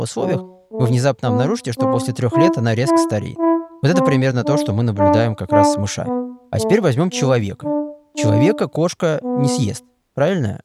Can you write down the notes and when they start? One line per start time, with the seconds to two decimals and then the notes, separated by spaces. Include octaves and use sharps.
0.19 F#3
0.72 A3
1.25 B3
1.78 C4
2.32 E4
2.86 E4
3.38 E4
3.92 C4
4.44 D4
4.98 D4
5.51 D4
6.04 B3
6.57 A3
7.11 B3
7.63 D4
8.16 D4
9.23 B3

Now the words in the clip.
условиях, вы внезапно обнаружите, что после трех лет она резко стареет. Вот это примерно то, что мы наблюдаем как раз с мышами. А теперь возьмем человека. Человека кошка не съест, правильно?